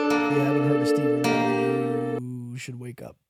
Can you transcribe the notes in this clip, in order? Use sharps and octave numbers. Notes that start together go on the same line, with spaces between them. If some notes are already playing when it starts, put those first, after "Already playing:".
Already playing: D4 A4
A#3
A4
A#3 G4
A4